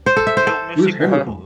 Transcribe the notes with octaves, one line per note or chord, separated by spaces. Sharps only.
C5
A4
E5
C5
A4